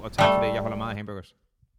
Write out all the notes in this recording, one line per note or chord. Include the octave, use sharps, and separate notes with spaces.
G3 A3